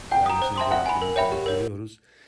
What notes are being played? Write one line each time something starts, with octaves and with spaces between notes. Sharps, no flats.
F#5 G5
A#5 D#6
C5
E5 A5 C6 D#6
E5 F#5
G#5 B5
A#4
C#5 E5 G5 B5
G4
A#4 C#5